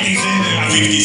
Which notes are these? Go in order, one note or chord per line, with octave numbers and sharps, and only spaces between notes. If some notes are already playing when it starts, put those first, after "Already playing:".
B3 G4 C5
A2
G#2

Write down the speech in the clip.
A 50 Cent. A 50